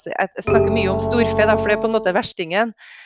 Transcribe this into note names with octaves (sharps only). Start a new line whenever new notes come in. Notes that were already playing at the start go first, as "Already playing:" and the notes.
F#1 A3 G4 G#4